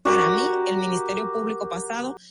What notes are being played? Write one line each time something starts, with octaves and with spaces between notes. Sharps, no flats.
F#4 G4 A#4 F#5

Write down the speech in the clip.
Para mí, el Ministerio Público pasado